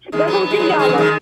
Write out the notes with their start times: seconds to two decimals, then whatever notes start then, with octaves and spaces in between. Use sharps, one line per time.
0.12 D#3 G#3
0.28 F#3 B3
0.41 B3
0.51 G#3
0.59 F#3 B3
0.69 D#3 G#3
0.79 D#3 G#3
0.89 C#3 F#3
0.98 D#3 G#3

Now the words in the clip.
Даже удивляла,